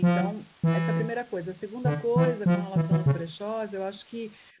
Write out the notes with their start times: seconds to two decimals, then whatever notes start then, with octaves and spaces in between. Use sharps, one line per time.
0.03 F3
0.64 E3
1.85 D3
2.16 E3
2.46 F3
2.76 E3
2.91 E3
3.06 C#3